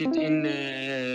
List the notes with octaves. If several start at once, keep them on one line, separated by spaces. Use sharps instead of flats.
C4
E4
D#4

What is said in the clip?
it in